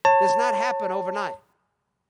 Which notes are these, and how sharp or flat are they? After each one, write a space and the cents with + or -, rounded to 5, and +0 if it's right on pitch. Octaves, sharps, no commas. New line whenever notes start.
C#5 -20 A5 +25